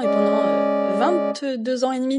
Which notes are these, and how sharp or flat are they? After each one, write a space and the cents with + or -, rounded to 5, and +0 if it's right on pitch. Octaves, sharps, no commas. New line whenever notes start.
G#3 +0 C#4 +0 D5 +0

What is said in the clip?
et pendant 22 ans et demi